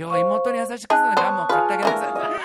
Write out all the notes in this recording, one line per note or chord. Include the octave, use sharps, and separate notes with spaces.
C5 F5 C#6
D#4 G#4 D#5 A5 F#6
B3 C5 C#5 C#6 D#6
F4 G#4 B4 F5
D3 E3 A#4
D#5 E5